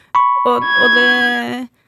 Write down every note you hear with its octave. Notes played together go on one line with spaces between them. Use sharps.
B5 C#6
G#6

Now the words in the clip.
Og, og det